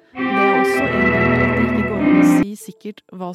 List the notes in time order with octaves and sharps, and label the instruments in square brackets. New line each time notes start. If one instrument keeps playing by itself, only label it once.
[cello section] C4 G4
E2 B2 A3 E5
F3 G3 C4 D4 D#4